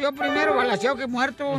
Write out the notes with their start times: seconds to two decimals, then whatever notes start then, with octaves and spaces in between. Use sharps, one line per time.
0.21 F#5
0.28 D5
0.36 G4
0.43 G#4
0.50 G4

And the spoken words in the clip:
Yo primero balaseado que muerto.